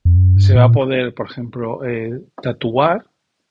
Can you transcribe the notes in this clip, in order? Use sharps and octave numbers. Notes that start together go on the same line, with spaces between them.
F2
F#2
G2
A#2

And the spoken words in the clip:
se va a poder, por ejemplo, eh, tatuar,